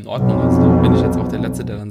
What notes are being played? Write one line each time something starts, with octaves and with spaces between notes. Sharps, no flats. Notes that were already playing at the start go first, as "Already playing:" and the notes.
B1 F2